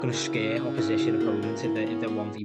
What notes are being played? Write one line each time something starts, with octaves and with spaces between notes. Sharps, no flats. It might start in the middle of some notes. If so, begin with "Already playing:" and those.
Already playing: E3 C#4 F#4 A#4
C#3 E4
C#3
C#3
E3 E4
C#3 F#4
A#3 G#4
E3 A#4
E3
C#5
B3
B3 G#4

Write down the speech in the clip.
going to scare opposition opponents if they're if they're one v